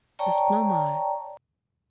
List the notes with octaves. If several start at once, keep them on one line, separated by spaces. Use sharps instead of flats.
C#5 D5 G5 A5 A#5 C#6